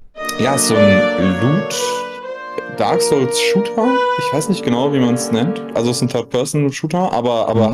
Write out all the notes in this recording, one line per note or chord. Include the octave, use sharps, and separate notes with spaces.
D3 F#3 A#3 D4 D#5
D5
C#5
B4
F3 A#3 D4 C5
A#4
B4
D3 G3 A#3 C#4